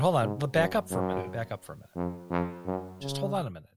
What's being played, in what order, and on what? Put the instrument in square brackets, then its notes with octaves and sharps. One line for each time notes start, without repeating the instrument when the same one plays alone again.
[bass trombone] G#2
F#2
F#2
F2
F2
F#2
C#3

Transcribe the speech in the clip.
Hold on. But back up for a minute. Yeah. Back up for a minute. Just hold on a minute.